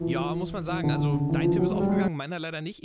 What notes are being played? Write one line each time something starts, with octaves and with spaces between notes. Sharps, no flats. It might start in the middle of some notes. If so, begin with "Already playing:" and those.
Already playing: E3 F3
E3
D3
D3
C#3
E3
F3
F#3
G#3
G3
G#3